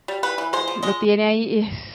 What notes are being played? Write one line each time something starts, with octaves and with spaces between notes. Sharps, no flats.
G3
E3 B4
E3
G#3 C5
F3
G#3 D#5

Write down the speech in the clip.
tiene ahí y es,